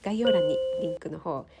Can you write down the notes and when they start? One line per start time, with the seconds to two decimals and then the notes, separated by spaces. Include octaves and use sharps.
0.25 C5 F#7